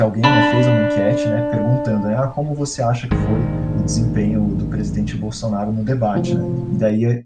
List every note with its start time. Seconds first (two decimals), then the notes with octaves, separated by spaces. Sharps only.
0.24 D4 B5
3.11 A#1 G#2 D#3 G#3
6.15 A2 C3 F3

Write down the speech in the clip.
alguém né, fez uma enquete né, perguntando né, ah, como você acha que foi o desempenho do presidente Bolsonaro no debate. Né? E daí